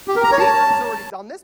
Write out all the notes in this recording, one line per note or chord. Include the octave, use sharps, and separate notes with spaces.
G4
A#4
A#5
C#5
A5